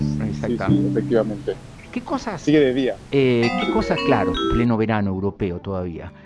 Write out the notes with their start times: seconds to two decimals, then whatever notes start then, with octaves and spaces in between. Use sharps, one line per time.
0.01 D2
0.69 C3 G3 C4 D4
3.43 F#3 G3 B3 C5 F5 D#6
3.60 G#3 E4 F#4
3.81 A#4 C#5
3.97 B3 C#4 A#4
4.34 E4 G4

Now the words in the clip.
Sí, Exactamente. sí, efectivamente. ¿Qué cosas, Sigue de día. eh, qué cosas, claro, pleno verano europeo todavía?